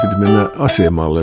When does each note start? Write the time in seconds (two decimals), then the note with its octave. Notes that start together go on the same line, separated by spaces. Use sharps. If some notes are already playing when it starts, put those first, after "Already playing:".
Already playing: E5
0.25 G4 D5
0.68 E4